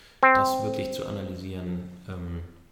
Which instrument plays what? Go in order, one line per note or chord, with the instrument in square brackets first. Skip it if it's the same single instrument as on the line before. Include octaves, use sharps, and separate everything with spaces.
[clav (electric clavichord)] C4